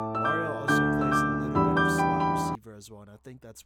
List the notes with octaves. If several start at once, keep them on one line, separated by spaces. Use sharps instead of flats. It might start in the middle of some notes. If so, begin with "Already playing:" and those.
Already playing: A2 A3 A5 D6
E6
D6 G6
D2 D3 A3 D6 G6
E6
D6 G6
E2 D3 G3 B5 E6
D6 G6
G5 B5
G5 B5